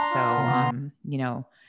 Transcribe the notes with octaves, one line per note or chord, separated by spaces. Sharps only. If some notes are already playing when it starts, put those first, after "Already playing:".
Already playing: D4 A#5 C6
F4
B3
B3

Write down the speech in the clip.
So, mm-hmm. um, you know,